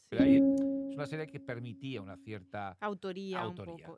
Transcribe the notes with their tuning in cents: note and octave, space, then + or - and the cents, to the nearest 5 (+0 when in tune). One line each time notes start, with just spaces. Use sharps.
C#4 -20